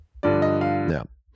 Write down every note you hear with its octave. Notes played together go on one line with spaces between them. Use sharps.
G2 D3 F3 D5
D#5
F5